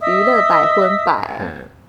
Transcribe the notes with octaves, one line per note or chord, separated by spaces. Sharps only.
D#5 E5 D#6 E6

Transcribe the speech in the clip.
娱乐百分百，嗯，